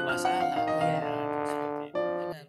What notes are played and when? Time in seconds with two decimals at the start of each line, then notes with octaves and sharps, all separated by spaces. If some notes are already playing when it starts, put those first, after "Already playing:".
Already playing: F3 F#6
0.09 F6
0.25 F#5
0.41 F5
0.56 D#3 F5
0.68 D#5
0.81 F5
1.02 D3
1.94 F3 D5